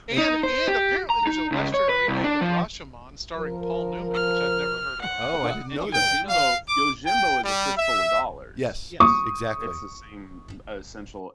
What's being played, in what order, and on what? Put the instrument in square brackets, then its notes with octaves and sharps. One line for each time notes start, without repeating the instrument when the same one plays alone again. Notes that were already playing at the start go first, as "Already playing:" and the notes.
[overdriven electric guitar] D#4
C5
G4
A#5
D#4
C#2
C#5
B4
C2
D4
F3
[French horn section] F3 A#4
[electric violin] F6
F#5
[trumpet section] G5
F5
D6
G5
G3
E5
[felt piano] C#6 D#6